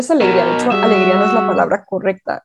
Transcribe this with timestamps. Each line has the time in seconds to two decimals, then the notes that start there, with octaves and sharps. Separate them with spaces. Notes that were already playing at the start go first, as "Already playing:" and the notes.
0.21 B2 F#3 A#4
0.72 G3 F#4 G#4 E5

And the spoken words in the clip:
es alegría, de hecho alegría no es la palabra correcta,